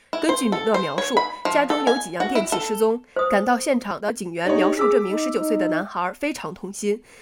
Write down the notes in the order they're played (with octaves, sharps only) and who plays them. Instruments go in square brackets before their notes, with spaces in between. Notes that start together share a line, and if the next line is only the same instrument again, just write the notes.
[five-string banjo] E4
C5
A4
C5
C#5
B5
F3
A4
G#5
F#4
E4
A4
[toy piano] C5 D#6
[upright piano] D4 D#4 C#5 [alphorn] G4
[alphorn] G#4 [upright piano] D6 E6 B6
[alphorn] D#4
D#4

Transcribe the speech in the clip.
根据米勒描述，家中有几样电器失踪。赶到现场的警员描述，这名十九岁的男孩非常痛心，